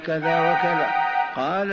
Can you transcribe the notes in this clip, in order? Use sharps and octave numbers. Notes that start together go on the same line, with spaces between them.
F#5 G5 A#5 D#6 B6 D7